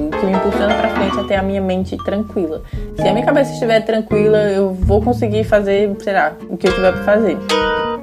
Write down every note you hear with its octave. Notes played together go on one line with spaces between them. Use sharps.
A3 G#4 A4 C5
G4 A4 A#4 D#5 E5
A3 B3 E4 F#4 G4
A#1 G#3 A4 D5 F5 G7
B1 F2 A2
B2 C#6 D6 F#7
D6
D#3 B3 D#5 G#5
D#3 F#4 A4
D#2 A2
A#3 C5
D#4 A#4 B4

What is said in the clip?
O que me impulsiona para frente é ter a minha mente tranquila. Se a minha cabeça estiver tranquila, eu vou conseguir fazer, sei lá, o que eu tiver para fazer.